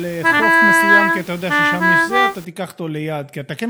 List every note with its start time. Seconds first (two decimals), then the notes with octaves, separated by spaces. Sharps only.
0.24 E4
0.32 D4
0.41 E4
1.50 D4
1.80 E4
2.12 G4